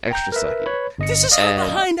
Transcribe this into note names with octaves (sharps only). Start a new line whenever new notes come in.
G5 A#5 G6
A#4 B4 E5
B4 C#5 B5
G1 D#5 C#7
D5 D#5 F5 D#6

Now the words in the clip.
extra sucky. This is how And- behind